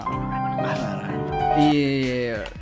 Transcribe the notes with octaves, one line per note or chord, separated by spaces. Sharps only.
C3 D#3 G3 D4 C6
G5
D#2 D3 G3 D#5
D2 D3 A3
G5
F#5
D#5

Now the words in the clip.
¿va? A la gran- Y